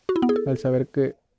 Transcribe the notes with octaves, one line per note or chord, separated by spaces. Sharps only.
F#4
E4
B3
G#4
A4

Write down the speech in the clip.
al saber que